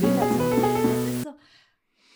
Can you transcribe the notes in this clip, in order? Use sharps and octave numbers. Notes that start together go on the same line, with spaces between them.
B2 C#4
G#4
B2
B4
A4
B2
G#4
A4
B2